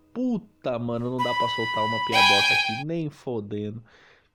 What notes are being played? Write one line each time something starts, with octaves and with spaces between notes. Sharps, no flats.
B5
G5 G#5